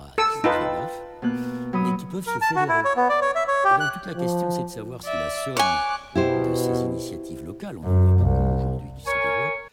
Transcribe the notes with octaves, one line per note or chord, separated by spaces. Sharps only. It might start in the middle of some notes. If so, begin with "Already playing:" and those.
A4 E6
D#4 F4 B4 G5 A5
B2 A#3 F#6
F#3 B5 D#6
A#4
A5
F#4
E4
C#5
B3
D5
C#5
E5
C#5
G4
F#6
F3
D5 E5
C#5 G#5 D6 F#6
B2 E4 G4 C5
F#2
C2
A#4 C#5 G#5